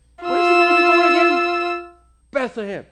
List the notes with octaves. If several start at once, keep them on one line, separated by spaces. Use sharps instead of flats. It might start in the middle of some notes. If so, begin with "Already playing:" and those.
F4 E6